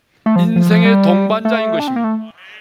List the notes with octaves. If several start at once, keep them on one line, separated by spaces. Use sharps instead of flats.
A3
F3
F3
F3
G3
A3
D4
C4
A#3
A3